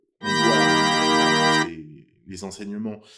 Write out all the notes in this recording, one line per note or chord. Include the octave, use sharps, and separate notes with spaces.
D#3 A#3 G4 B5 G6 A#6